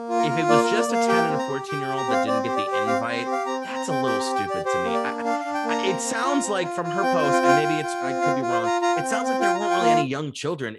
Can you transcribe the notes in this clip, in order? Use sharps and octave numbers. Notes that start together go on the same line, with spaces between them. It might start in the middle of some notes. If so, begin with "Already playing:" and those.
Already playing: A#3
F4
A#4
F4
A#3 D5
A#4
A#3
D5
A#3
F5
G4 G5
C4
A#5
G4
G4 G5
G5
G4
A#5
C4 F5
C4 D5
C5
G4
D5
G4
C5
C4 F5
C4 C5
C5
G4
F5
C4 A#5
C4 G5
A#5
C4 G5
G4 G5
G4 A#5
G5
G4 D5
G4 C5
A#3
D5
D4
D4 F5
F5
D4
G5
A#3
A#5
C4
C4
F4
C4
F4
F4
C4 G5
F4 G5
G5
F4
G5
F4
F4
C4
C4 F5
F4
C5
F4 A#5
F4 A#5
C4 G5
F5
C4 G5
F4 G5
A#5
F4
G5
A#3
F5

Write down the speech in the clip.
if it was just a 10 and a 14 year old that didn't get the invite, that's a little stupid to me. I, I, it sounds like from her post, and maybe it's I could be wrong. It sounds like there weren't really any young children.